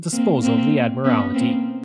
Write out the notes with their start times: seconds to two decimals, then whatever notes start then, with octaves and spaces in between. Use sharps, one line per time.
0.12 A#3 C4
0.43 A#3 C4
1.04 B3 C#4
1.34 A#3 C4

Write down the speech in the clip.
disposal of the Admiralty.